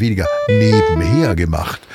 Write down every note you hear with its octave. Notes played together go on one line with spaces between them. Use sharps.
D5
B4
A4
E4